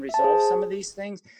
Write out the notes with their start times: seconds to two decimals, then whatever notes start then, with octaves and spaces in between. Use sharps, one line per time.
0.09 E5
0.14 A5
0.19 C5
0.24 G#4